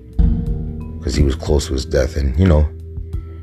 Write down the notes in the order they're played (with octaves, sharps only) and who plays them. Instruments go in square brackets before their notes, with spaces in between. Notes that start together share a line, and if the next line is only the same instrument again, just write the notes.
[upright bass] D#3 A#3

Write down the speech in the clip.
Because he was close to his death. And, you know,